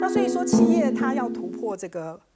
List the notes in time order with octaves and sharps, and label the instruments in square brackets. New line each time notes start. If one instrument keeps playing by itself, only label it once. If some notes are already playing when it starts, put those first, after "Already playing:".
Already playing: [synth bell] C4 F4 G#4
[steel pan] B3
A3
A#3
A#3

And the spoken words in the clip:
那所以说，企业它要突破这个。